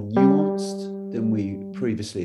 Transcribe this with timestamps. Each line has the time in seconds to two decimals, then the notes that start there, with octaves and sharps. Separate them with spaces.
0.17 G3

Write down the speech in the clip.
nuanced than we previously